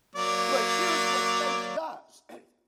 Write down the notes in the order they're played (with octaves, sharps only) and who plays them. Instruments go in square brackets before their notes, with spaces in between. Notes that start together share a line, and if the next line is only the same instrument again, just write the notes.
[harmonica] F#3 A#3 D5